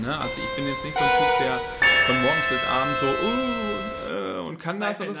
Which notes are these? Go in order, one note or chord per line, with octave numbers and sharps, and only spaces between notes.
C5
A#4 B4 F#5
C5 E5 A6 C#7 F7